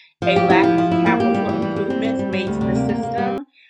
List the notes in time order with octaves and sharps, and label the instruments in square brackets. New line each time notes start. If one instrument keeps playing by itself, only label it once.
[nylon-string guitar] F3
G4
E4
F3
F3
E4
A#3
G4
G3
E3
G3
G3
C4
G3
G3
G3
D2
C3
A#3
A#3
A#3
G3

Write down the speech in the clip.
a lack of capital improvements made to the system,